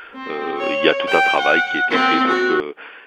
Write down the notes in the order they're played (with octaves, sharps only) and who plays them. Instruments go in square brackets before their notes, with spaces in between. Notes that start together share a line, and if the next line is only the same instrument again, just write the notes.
[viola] C4
C#5
G5
F#5
C4
F#4